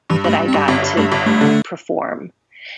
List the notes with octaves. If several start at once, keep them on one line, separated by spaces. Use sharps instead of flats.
G2 E3
G2
A3
G2
C4
G2
G1 C4
G1
G2 A3
G1
G2 A3
D3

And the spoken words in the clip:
that I got to perform.